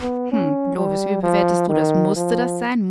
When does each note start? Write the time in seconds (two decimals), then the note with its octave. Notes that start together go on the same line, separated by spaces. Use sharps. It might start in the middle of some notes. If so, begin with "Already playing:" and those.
Already playing: B3
0.32 C#4
0.78 G3
1.23 F3
1.69 D#3
2.16 F3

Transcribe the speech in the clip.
Hm, Hm, Lovis, wie bewertest du das? Musste das sein?